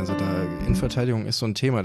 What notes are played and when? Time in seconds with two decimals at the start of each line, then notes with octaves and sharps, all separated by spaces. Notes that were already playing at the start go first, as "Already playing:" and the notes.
Already playing: E3 C4
0.09 D4
0.59 G3
0.69 F#3
0.84 A3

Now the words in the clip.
Also da Innenverteidigung ist so ein Thema.